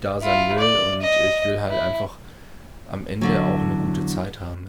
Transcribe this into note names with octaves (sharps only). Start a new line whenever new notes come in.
E4 F4
D5
D#5
E4
E2 D3 F#3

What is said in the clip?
da sein will und ich will halt einfach am Ende auch eine gute Zeit haben.